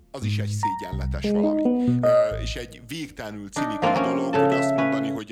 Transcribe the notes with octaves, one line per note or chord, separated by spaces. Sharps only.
G#2
A#5
C2
G#3
D#4
B3
B2
D#5
A1
D4 D#4
F3 A#3 C4 D4 F4
A#3 C#4
C#3 A4 A5
E5
C#4 B4